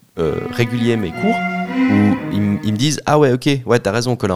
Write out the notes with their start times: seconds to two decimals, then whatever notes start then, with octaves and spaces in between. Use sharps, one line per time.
0.18 B3
1.08 F#3 F5
1.65 C4 B4
2.18 D#3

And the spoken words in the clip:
euh, réguliers mais courts où ils, me disent ah ouais ok ouais t'as raison Colin.